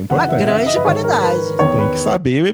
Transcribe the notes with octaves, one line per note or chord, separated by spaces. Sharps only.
F#2 C#3 E3 F#5
E5
E5
D#5
B4
G#2 D#3 C#5
A#4
B4
E2 D#3 C#5
B4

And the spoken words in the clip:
importante. grande qualidade. Tem que saber